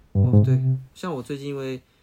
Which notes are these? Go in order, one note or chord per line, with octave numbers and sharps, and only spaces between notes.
G2
B2
G#2
C3